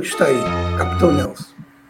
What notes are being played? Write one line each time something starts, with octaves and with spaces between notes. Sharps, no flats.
F4 A4 D#5 D#6
F2
F#2 F#5 D#6 F#6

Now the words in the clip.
que está aí, Capitão Nelson?